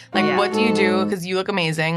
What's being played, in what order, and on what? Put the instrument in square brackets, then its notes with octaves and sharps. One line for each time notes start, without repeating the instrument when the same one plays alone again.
[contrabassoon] G#2 [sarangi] F#4
[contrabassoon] G#2 [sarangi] A4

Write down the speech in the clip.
Like Yeah. what do you do cuz you look amazing.